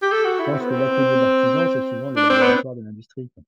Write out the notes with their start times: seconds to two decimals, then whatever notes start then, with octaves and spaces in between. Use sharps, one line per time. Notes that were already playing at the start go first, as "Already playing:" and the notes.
0.02 G4
0.12 A4
0.25 F#4
0.39 E4
0.52 C4
0.62 B3
0.70 C4
2.16 D4
2.30 C4
2.42 B3